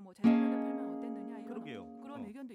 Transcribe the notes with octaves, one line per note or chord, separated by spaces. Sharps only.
A#3 C#4 G#4 D#5 F5 A5